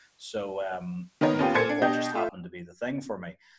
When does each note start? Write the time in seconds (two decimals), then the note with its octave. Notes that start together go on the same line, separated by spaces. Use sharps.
1.21 D#3 B3 D#4 A#4 C#5
1.39 D#2 B3 C#4 F4 G4
1.54 A#2 A4 C5 G#6 C#7
1.69 D4
1.81 B2 D4 G4 D#5 G6
2.14 A3 F4 E5